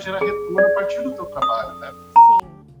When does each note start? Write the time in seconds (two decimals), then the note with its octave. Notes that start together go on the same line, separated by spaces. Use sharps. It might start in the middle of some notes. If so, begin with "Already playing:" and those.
0.21 G#4
0.58 D5
1.42 D#6
2.16 A#5